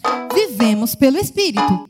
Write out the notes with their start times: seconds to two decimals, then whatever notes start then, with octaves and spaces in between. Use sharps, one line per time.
0.04 B3 C#4 E4
0.30 B4
0.60 D#5
1.57 D4 G#4 B5